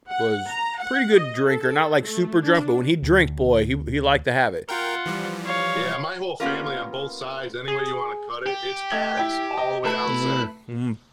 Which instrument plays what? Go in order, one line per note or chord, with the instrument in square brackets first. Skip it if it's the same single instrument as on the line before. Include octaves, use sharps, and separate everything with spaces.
[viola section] F#5
A#5
F#5
D#5
A4
A3
D4
[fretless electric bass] D2
[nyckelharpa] F4 F#5 [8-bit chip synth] A#4 G5
[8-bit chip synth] E3 F3 G3
[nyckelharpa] C#5 F5
[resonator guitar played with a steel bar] A#3 B3 C#4 F4 G4 A#4
[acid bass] G#4
[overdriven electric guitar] G4
[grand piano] A3 D#5 G#6
E4 G5
D#5
[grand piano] A3 B4 A5 [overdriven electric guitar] E4